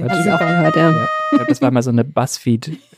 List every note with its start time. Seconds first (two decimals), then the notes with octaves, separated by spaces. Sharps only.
0.08 F5
0.27 F5
0.40 D#5
0.46 F5
0.64 D#5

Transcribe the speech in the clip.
Quatsch. Habe ich auch gehört, ja. Ja, ich glaube, das war mal so eine Buzzfeed,